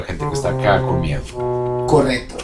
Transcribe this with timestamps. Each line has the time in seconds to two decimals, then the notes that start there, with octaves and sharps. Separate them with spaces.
0.20 D3
0.30 C#3
0.41 C3
1.29 B2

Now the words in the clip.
gente que está acá con miedo. Correcto.